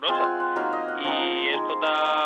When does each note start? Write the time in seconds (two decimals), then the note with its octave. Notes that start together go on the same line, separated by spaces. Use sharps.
0.08 G#3 C4 F4
0.15 G#5
0.24 F#5
0.40 F#5
0.56 F#3 A#3 D#4 F5
0.73 D#5
0.88 F#5
1.04 F3 C4 D#4
1.53 G#3 D#4 G#5
1.69 C5
1.86 A#4
2.01 A#3 D#4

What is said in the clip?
grossa. I és tota,